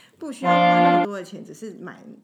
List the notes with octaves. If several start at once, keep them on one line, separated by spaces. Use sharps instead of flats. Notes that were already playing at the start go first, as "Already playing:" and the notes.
F3 D4 F4